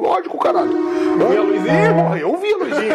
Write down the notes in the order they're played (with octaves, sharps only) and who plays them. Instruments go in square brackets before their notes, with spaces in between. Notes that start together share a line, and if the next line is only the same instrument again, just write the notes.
[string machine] D#4 F#4 [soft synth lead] F4
[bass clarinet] E3 [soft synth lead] D#5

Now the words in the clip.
Lógico, caralho. Via a Luizinha? Porra, eu vi a Luizinha.